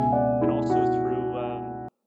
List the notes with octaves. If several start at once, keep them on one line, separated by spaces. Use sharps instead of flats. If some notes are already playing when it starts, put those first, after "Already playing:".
Already playing: C#2 B2 G#3 E5 G#5
D5 F#5
E4 G#4
F#4